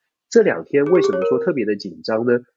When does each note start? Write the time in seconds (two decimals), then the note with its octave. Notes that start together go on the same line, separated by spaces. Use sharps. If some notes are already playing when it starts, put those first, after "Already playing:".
0.86 G#4
0.95 G4
1.04 G#4
1.13 C#5
1.22 A#4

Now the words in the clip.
这两天为什么说特别的紧张呢？